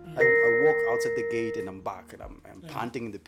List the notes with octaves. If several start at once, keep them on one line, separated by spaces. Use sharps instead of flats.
A#4 A#6 C7